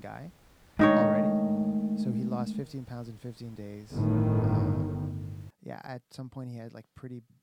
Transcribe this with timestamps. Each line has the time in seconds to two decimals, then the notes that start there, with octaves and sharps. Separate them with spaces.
0.79 D#3 G#3 A3 D4 D#4 C#5
3.92 G1 A2 D#3